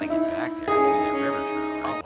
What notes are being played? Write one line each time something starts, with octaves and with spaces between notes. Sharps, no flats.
D#4
E4
D#4 G#4
C#4
D#4
C#4
D#4
D#4